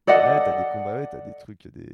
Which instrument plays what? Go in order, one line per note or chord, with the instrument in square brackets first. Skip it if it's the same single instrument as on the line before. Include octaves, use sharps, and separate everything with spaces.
[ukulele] A4 D5 D#5 F#5